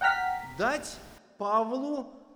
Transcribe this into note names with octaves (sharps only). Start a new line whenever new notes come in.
F#5 G5 A#5 F6 B6